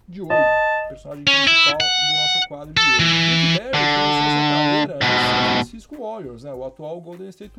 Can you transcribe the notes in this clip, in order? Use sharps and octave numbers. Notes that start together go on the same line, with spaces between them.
D#5 A5
C#4
E4
F#5
A4
E3
D3
G#2 B2